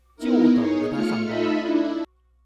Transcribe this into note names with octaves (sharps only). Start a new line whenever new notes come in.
B3 D#4 E4 A#4
D#4 G#4 C#5
A3 F4 F6 C#7
D#4 F4 A4 D#5 E5 B5
D4 E4